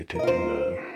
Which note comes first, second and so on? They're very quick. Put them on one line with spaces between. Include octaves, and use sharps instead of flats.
A#4 D#5 F4 C5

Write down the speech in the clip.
était une, euh,